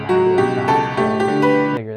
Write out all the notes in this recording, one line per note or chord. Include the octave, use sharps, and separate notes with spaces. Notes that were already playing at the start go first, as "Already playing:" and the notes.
Already playing: C#2
F#3 F#4
B2 G4
C#2 A4
A3 G4
G4
D3
B4